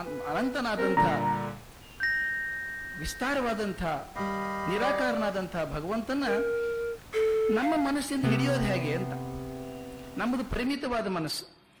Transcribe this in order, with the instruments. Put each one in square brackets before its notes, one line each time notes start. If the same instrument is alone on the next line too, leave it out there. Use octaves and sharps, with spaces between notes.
[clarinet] B4
[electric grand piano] C4 C#4 [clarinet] A#4
[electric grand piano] A#2 D3 [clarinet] G3 [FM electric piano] A#5
[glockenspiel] G6 A#6
[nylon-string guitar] D#2 G3 [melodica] G4 D#5 F5 [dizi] B5
[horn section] D5
[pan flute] A#4
A4
F5
[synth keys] C3 B3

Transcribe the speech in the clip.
ಅನಂತನಾದಂಥ, ವಿಸ್ತಾರವಾದಂಥ, ನಿರಾಕಾರನಾದಂಥ ಭಗವಂತನ ನಮ್ಮ ಮನಸ್ಸಿಂದ ಹಿಡಿಯೋದು ಹೇಗೆ ಅಂತ. ನಮ್ಮದು ಪರಿಮಿತವಾದ ಮನಸ್ಸು.